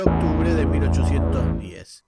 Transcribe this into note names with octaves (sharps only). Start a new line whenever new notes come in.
A1 E2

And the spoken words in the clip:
octubre de 1810.